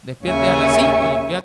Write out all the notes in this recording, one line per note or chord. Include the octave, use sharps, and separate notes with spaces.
D#2 C#3 C#5 E5 G#5 C#6